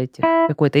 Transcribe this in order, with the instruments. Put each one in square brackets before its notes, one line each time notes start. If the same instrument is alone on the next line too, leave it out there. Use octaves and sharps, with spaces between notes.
[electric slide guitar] E4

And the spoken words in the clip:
этих какой-то